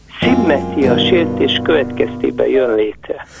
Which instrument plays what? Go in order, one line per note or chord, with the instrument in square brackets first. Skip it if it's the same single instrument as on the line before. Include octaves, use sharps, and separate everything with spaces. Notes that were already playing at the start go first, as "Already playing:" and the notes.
[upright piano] F#2 A#2 A#3 [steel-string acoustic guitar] G#3 C4 F4
[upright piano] G2 B3 [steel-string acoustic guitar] B2 D#3 F4
[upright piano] D#5